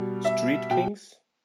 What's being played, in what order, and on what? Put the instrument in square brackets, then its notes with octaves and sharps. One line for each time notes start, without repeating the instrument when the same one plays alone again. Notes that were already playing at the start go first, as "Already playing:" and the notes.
Already playing: [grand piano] B2 G3
E5
B2 G5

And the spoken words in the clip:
Street Kings,